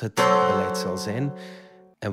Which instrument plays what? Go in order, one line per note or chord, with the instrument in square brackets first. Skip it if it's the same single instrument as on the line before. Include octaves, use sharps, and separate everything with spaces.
[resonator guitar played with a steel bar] F#3 A4 C5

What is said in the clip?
het beleid zal zijn en